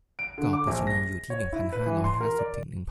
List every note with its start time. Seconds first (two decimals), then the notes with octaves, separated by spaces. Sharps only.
0.19 D7
0.38 D3
0.53 D6
0.67 A#1
0.87 A#6
1.30 C#5
1.53 E4
1.72 B4
1.86 E3
2.04 C6
2.21 A#4
2.39 D5